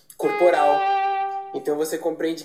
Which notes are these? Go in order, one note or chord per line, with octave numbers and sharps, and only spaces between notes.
G#4
G4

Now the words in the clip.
corporal. Então você compreende